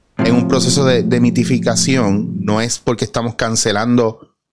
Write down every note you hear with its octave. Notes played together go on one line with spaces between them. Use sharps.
A2 C3 F3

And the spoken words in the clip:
en un proceso de, de mitificación no es porque estamos cancelando